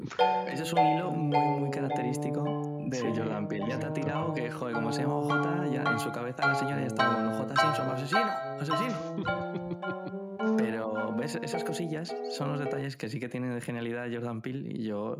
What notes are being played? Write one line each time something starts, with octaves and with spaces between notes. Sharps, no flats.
F#3 B4 D5 F#5 A5
E3
D#3 B4 D5 F#5 A5
D3
C#3 B4 D5 F#5 A5
D3 B4 D5 F#5 A5
D5 G5 C6
D#3 D5 G5 C6
D#3 D5 G5 C6
D5 G5 C6
D3 F5 G#5 C#6 F6
F5 G#5 C#6 F6
F5 G#5 C#6 F6
C#3 F5 G#5 C#6 F6
A2
E5 G5 C6 E6 G6
A#2 E5 G5 C6 E6 G6
B2
E5 G5 C6 E6 G6
C#3
D#3 E5 G5 C6 E6 G6
E3
F3 D5 G5 C6 F6
F#3 D5 G5 C6 F6
G3
A3 D5 G5 C6 F6
A#3
D5 G5 C6 F6
G#4 B4 E5 G5
B3 G#4 B4 E5 G5
C4
G#4 B4 E5 G5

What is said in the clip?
ese es un hilo muy, muy característico de Sí, Jordan Peele. Ya sí, te ha tirado total. que, joder, como se llama OJ, ya en su cabeza la señora ya estaba con OJ Simpson, asesino, asesino. Pero, ¿ves? Esas cosillas son los detalles que sí que tienen de genialidad Jordan Peele y yo,